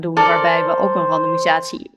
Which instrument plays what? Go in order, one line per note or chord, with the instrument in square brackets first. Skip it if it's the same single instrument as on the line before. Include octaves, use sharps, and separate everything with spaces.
[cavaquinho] A4 A#4 D5 [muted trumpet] C5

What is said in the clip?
doen, waarbij we ook een randomisatie